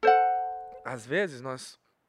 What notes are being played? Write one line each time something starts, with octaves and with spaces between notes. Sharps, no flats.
A4 C5 F#5